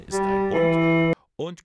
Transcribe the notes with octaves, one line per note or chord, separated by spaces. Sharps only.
G3
E3